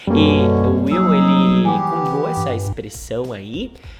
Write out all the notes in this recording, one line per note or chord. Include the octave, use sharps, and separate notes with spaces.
F#2 B2 D3 G3 A#3 C#4
F#3 D#4 G#4 E6
E3 B3 G4 G#5 D6
G2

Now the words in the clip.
E o Will, ele cunhou essa expressão aí